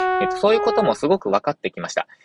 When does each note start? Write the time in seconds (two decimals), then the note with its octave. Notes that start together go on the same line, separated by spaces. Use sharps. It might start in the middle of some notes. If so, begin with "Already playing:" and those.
Already playing: F#4
0.51 G#4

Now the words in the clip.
えっと、そういうこともすごく分かってきました。